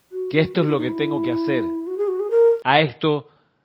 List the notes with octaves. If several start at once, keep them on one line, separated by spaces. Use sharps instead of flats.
F#4
F#4
F#4
E4
D#4
E4
F#4
G#4
F#4
G#4
A#4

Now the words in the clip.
que esto es lo que tengo que hacer. A esto,